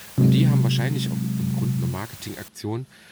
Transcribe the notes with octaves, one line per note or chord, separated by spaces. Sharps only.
C3 F#3 G#3